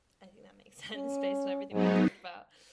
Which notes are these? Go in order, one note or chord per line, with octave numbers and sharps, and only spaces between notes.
C#4
G#2 F#3 B3 D#4